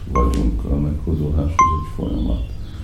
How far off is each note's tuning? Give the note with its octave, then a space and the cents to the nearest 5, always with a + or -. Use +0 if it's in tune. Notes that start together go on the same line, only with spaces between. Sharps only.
C6 +40
C6 +5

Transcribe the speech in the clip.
vagyunk. A meghódolás az egy folyamat.